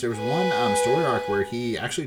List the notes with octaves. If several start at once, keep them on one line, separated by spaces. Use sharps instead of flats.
B4 G#5